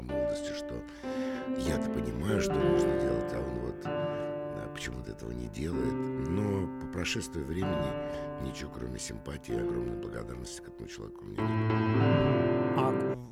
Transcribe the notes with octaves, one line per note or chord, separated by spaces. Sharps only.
D4
C4
C4
A3
G3
D3
F3
D3
C3
D3
F3
A2
A2
C3
D3
F3
G3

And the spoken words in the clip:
молодости, что я-то понимаю, что нужно делать, а он вот э, почему-то этого не делает. Но по прошествии времени ничего, кроме симпатии и огромной благодарности к этому человеку у меня нет. Угу. А